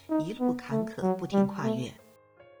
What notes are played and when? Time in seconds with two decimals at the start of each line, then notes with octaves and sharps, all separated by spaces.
0.10 D#4
0.40 B3
0.71 A3
1.02 F#3
1.33 G3
1.63 A3